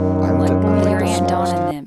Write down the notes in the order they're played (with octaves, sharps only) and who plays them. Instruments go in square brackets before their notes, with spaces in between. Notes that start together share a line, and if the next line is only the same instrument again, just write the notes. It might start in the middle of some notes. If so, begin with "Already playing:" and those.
Already playing: [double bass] F#2 [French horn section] D#3
[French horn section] G#3
F3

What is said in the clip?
I'm like, the I'm like your the aunt smallest. Dawn and them.